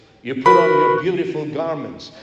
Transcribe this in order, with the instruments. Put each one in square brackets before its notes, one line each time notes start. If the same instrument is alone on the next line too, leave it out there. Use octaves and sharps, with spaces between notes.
[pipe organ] F#4 B4 [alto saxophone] A#4 [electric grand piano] B5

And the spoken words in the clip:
you put on your beautiful garments.